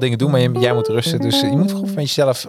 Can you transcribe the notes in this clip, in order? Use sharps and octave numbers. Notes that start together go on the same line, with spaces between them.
E3
F#4
A4
E3
C#4
C#4
G3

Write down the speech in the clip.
dingen doen, maar je, jij moet rusten. Dus je moet gewoon met jezelf